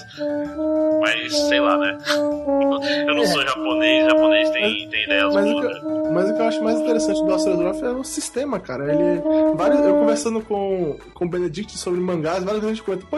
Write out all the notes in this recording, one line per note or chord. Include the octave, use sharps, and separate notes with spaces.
D4
D#4
D4
D4
C#4
D4
D#4
D4
D#4
D4
D#4
D4